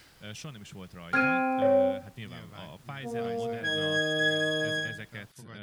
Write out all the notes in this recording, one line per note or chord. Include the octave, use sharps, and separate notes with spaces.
C4 F6 G#6 D#7
C#5
A#3
D#3 G#6